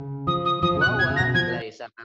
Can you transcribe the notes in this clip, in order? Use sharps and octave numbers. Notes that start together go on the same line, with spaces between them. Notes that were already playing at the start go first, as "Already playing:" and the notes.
Already playing: C#3
F3 D#6
D#6
F3 D#6
C#3
F#6
B2
B2 G#6
C#3
A#6
B2
F3 G#6